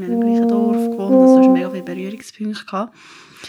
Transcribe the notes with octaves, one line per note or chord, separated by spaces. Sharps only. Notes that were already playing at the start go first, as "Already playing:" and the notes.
A#3
C4